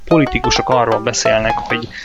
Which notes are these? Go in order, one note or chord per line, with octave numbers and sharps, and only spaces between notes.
D#5
F#4
A4
G5
A#4
G3
E5
G#5
D#3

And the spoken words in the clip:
politikusok arról beszélnek, hogy,